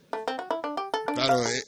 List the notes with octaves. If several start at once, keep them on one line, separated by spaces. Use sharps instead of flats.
A3
C4
F#4
E4
D4
G4
A4
D4
F5
G#4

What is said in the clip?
Claro, eh,